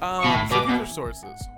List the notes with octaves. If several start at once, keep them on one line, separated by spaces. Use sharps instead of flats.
C#6
B2
A2
B2 D6
B2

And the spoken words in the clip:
Um, so here's our sources.